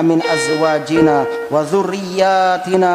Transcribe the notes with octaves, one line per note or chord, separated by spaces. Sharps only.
A#4
A#4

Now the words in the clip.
من أزواجنا وذرياتنا